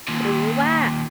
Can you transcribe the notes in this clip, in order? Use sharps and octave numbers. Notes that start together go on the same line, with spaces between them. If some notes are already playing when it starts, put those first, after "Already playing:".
D#2 A#2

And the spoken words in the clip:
หรือว่า